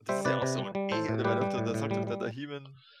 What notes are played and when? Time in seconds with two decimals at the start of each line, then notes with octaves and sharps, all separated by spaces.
0.09 G3 C5 E5
0.25 C3 B4 D5
0.42 C3
0.58 G3
0.75 G3
0.91 A2 A4 C5
1.08 A2
1.24 G3 G4 B4
1.41 G3
1.58 A2
1.74 A2
1.91 G3
2.07 G3